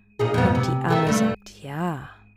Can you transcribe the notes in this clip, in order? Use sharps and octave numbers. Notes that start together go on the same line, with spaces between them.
A#2 D#4 G#4
F2 G#2 B3
C3
D#3 A3 E5
G2 A3